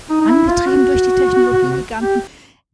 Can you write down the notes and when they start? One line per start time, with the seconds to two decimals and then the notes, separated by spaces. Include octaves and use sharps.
0.10 D#4
0.21 D#4
0.29 E4
0.48 F4
0.67 F#4
2.01 G4